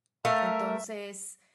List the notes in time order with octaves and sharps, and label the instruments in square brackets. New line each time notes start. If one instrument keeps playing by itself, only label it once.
[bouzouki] A3 A#4 F5 [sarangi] E5